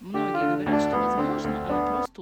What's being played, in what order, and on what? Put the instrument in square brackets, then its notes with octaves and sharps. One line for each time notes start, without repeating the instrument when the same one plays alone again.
[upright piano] D3 [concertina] G4
[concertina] F4
[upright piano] D3
D2
[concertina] D4
[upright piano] D2 [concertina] B3
[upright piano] D3 [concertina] C4
[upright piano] D2 [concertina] C4
[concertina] B3 [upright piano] D4